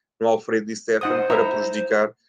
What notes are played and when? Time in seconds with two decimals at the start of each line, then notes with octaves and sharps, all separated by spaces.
1.01 D#4 C5 F#5 D#6
1.30 E4 E5 A#5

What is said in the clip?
no Alfredo Di Stefano para prejudicar